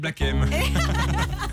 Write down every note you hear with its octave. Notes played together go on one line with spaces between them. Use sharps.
C#2